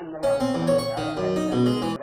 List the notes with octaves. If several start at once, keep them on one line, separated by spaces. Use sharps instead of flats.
C#4
C4
E2
C#5
C#6
D#3
F#2
D#4
B2
G#3
E3